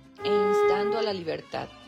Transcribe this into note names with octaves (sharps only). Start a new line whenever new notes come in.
G#4